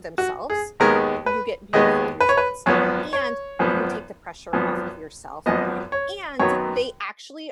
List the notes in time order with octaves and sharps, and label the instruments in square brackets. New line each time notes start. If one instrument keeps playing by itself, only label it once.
[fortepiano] F#4
G#4
D#2 D#3 G#3 B3 A#4
B4
D#2 D#3 G#3 B3 D#5
B4
C#5
B4
G#1 F#2 F3 B3 C#5
C#5
G#1 F#2 F3 B3
G#1 F#2 F3 B3
G#1 F#2 F3 B3 D#5
C#5
F#2 D#3 F#3 B3 C#5